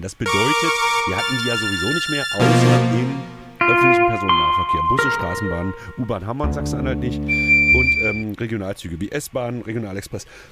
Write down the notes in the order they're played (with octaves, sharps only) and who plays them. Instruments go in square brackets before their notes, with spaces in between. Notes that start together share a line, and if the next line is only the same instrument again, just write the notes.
[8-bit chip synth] A#4 C#6 D6
F6 A6
B2 F3 A#3
[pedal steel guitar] F4
C6
A#4
[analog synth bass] D2
[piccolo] D7